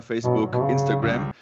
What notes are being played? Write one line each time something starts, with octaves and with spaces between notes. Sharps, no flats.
A1 G2 B2 D3 F#3 C#4
B2
C#3
C#2 C#3 G3